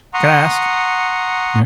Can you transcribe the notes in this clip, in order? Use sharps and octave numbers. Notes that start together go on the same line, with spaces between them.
F#5 A#5 C6 C#6 D#6